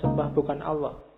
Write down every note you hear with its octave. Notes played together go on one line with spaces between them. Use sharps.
C#2 A#3 D#4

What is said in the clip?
sembah bukan Allah.